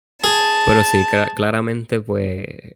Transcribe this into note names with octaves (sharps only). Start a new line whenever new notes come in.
G#4 A5